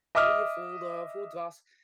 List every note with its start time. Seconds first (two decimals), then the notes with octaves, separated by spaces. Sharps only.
0.15 D#5 E5 D6 D#6 F6